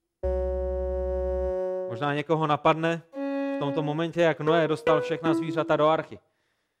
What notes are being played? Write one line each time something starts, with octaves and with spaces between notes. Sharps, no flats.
C2 F#3
C#4
A#4
B4
E4